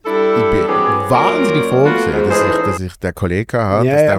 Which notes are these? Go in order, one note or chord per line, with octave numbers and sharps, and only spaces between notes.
G3 D4 E4 A4
E3 F#3 C4 G4 G#4
F#2 A#2 F#3 A#3 A#4 D5
A3 B3 F4 F#4
G#2
E3 C#4 D#4 G#4 A4 C5